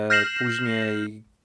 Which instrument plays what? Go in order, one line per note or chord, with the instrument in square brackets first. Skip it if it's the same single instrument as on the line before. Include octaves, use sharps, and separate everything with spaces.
[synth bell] F6 G6 A#6 C7 E7 F#7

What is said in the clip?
później